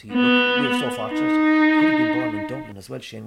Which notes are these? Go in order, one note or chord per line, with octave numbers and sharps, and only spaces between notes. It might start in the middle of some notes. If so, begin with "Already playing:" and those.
B3
D#4